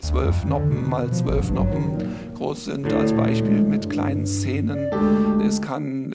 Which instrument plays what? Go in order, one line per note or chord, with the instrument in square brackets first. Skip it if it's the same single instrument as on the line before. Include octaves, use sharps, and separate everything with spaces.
[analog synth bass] D2
F2
D3
B2
F3
A1
G2
F#3
D#3
A#2
[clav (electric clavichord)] D2 A2 D3
[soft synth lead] A#2
G#3
G2
D5
[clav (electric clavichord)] D2 G4 A4 [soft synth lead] G#3